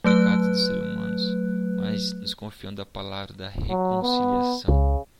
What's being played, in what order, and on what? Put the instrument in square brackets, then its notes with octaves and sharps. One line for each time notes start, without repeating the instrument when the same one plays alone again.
[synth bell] F#3 A3 B4 F#6
[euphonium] F#3
B3
[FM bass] C#2 [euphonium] C#3